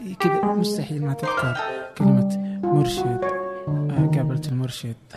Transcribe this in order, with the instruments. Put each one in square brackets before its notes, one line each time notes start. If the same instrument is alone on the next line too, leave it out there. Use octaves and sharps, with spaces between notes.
[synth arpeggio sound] G4
G#3
[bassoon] A#3
[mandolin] D#4 C6 D6 [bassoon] C5
[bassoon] E4 [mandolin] E5 [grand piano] F6
[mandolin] A4 D#5 G5
[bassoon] C3
[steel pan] G3
F4
F#4
C#5
D3
D#3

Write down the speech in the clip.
كذا مستحيل ما تذكر كلمة مرشد آه قابلت المرشد